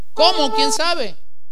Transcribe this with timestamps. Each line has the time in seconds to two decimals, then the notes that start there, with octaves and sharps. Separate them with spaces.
0.18 A4
0.34 A4
0.52 A4